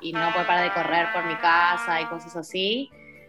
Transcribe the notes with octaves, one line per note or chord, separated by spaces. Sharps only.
A3
G3
A3
A#3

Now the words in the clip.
y no poder parar de correr por mi casa y cosas así.